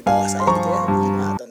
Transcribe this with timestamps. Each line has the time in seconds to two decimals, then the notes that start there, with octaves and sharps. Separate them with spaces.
0.06 G2 F5 G#5
0.40 C6
0.47 F3 A#5 C#6
0.88 G2